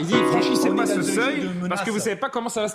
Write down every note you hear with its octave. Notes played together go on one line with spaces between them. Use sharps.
C#4 D#4 F4 F#4 B4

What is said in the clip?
Il dit franchissez pas ce seuil parce que vous savez pas comment ça va se